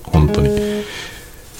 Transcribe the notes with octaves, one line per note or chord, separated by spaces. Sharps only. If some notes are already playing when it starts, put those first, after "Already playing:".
F3
B2
G#3